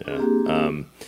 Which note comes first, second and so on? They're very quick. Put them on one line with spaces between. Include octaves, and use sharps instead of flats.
D4 G#4 C4 G4 A#3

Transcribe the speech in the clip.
Yeah. Um,